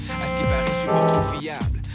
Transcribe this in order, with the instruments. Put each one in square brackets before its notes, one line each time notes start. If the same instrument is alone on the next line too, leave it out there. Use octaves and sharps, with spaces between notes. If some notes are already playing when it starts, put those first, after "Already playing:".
[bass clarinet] F3 [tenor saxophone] C4
[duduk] E3 [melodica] G#3 G4 A4 [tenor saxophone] C#4